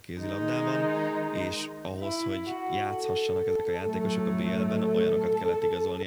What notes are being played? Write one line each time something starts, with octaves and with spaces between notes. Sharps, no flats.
D#3 G#3 D#4
E4
F#4
A4
A2 F#3 A3
A4